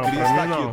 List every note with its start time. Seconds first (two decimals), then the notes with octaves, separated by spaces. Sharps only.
0.04 G5
0.24 A5